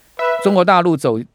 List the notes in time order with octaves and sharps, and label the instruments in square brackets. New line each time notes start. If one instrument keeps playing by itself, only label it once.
[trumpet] B4 [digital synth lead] E5